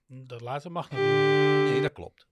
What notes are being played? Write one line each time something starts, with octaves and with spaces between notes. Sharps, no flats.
D3 G4